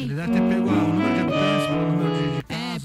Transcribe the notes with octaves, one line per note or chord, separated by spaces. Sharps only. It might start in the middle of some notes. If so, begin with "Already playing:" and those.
F#3 A#3
G#2 G#3 D4
B3 C#4 E4
D3 D5 D#5
D3 E3
E3 G#4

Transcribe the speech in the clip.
Ele deve ter pego a- o número de habitantes pelo número de, de É, casos.